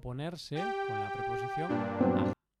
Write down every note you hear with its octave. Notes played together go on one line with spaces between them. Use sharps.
G4 G5
G2 A#2 D4
F#3 B3 C4